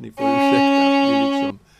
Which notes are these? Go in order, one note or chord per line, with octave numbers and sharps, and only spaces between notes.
C#4